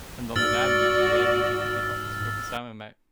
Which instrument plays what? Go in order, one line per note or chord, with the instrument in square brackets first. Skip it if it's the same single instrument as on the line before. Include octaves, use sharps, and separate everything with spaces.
[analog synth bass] G#2 [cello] F#4 D5 [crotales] E6 F6 A6